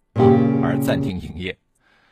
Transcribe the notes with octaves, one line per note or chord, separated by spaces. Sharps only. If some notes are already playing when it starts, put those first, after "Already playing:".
A#2 C#3 G4